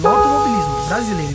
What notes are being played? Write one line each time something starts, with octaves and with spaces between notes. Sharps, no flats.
G#4 B4 G#5 D#6